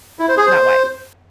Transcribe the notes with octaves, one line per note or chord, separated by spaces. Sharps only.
E4
C5
G#4
C5